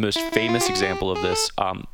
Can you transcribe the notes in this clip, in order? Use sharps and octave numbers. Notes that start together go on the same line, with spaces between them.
E4
E4
F4
G4
F#4
G4
G#4
A4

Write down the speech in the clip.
most famous example of this um,